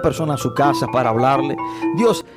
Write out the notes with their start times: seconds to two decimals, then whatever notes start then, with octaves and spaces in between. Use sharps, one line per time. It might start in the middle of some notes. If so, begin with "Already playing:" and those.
Already playing: C5 E6
0.17 A4
0.33 E6
0.41 B4 D6
0.56 C6
0.64 E4
0.72 B5
0.87 G4 A5
0.97 F5
1.04 G5
1.11 B4
1.19 G5
1.35 E4 A5
1.58 G4 B5
1.82 E4 A5
1.98 B5
2.06 B4